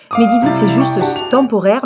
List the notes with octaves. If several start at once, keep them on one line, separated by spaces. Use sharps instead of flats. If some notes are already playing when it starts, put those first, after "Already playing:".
F5 D6 D#6
C3 G3 E4 A6
G5 C#6 D6
D4 F#4 G4 A5
F7